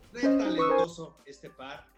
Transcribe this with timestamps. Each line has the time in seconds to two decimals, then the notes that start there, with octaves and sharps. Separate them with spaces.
0.23 C#4 C5 D#5
0.45 D#4
0.58 B4 C#6 D#6 E6
0.69 A#4 C5 G#5